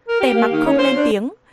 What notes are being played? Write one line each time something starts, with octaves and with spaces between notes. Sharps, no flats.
A#4
G4
A#3
D#3
C#4
C5
D4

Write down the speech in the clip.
tề mặc không lên tiếng,